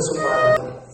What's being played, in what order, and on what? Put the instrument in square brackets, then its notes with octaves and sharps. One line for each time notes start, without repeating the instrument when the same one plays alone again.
[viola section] D#5